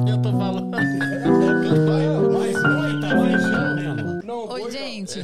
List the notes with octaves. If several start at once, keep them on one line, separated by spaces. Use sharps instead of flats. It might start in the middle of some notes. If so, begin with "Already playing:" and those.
Already playing: B2
F#3 B3
C#3 A6
G#6
E3 G3 B3
F#6
D#3
G3 A#3
F#6
D3 F6
F#3 A3 C4 G6
G6
F#6
D3 F6
F#6
F3